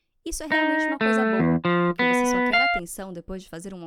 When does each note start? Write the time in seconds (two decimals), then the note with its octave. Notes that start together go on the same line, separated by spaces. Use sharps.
0.52 D#4
1.01 A3
1.39 E2
1.65 F3
1.99 B3
2.53 F5